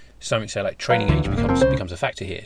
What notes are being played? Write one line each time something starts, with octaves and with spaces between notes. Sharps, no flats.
F#3 B4 F5
D2 D3 E3
D#1 A1 G2
D#1 G#1 A#3
F#1 F3 A#3 C4
C2 C#3 C5